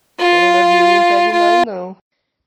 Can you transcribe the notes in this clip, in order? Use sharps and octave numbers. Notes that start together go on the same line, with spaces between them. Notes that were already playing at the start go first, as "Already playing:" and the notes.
F4
F4